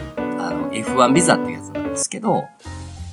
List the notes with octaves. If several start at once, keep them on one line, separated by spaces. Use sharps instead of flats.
D3 F#3 B3 D4
D4
F#2 C#4
B3
D3 F#3
B3 D4
G2
D4
D3 C#4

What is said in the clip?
あの、F1 ビザっていうやつなんですけど、